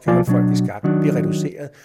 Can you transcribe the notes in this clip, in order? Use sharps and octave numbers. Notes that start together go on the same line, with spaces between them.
B1 F3 A#3 F4 D5 G#5
B2 F#3 D4
D#3 F#3 D4